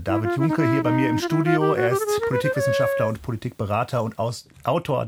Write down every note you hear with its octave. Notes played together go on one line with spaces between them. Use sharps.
E4
F4
E4
D#4
E4
D#4
F4
E4
F4
G4
F#4
G4
A4
G#4
A#4
B4
C5
D5
C#5